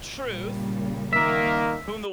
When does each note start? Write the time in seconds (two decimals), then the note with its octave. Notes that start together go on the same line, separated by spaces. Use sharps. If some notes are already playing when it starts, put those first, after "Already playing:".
0.23 A#2 C#3 G3
1.13 D#3 A#3 E5